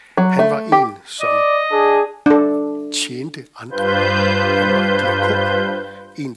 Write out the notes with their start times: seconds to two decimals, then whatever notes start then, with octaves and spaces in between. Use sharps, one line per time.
0.17 F#3
0.39 A3
0.72 G4
1.21 D5 D#5
1.72 D4 G#4
2.26 D4 A4
3.69 G2 F4 B4 C5 G6